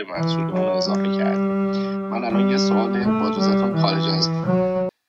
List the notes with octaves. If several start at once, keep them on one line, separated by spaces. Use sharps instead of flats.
E3
F#3
G3
G3
A3
G3
E3
F#3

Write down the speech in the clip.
محصول اون اضافه کردیم. من الان یه سوال با اجازتون خارج از